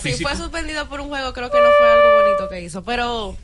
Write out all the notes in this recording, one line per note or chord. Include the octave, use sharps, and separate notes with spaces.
D5